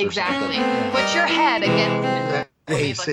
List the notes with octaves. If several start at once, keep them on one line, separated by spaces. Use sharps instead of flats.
C#4
A3 B3 C4
G3 A#4 D#5
E4
C3 E3 G#3
C4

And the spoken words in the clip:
Exactly. Yeah. Put your head against. No, the AC.